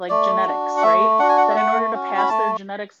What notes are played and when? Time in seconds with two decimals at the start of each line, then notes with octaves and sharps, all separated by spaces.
0.09 A3 D5
0.46 D4 F#4
0.77 F#5
0.83 A3 E5
1.19 D4 F#4 F#5
1.29 G#5
1.37 F#5
1.50 E5
1.56 A3 F#5
1.93 C#4 F#4
2.18 B5
2.29 A3 A5